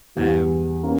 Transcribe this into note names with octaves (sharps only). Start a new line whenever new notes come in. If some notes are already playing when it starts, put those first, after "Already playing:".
E2 E3 G3
A#3 C#4